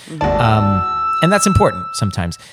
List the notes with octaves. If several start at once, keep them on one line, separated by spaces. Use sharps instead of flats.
G#1 D#2 F#4 D5 A5 E6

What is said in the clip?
Um, and that's important sometimes.